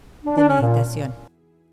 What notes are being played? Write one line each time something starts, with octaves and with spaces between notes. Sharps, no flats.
D4
D4
C#4
A#2